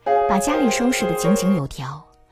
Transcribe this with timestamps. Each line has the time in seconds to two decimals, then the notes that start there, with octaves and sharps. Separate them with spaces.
0.06 G#4 C#5 F5 G#5
0.47 C5
0.53 G4 A#4
1.00 G#4 C5
1.24 A#4 C#5